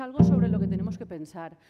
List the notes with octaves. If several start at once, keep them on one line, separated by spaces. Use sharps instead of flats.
E2 A#2 F3 G3